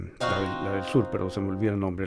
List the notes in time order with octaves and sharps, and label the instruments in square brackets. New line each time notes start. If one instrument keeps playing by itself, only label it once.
[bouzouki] C4 D#4 F4 F#4